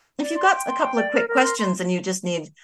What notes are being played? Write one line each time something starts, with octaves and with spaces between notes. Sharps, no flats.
D5
C6
G5
C6
G5
D5
A#4
A#4
C6
C6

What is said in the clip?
if you've got a couple of quick questions and you just need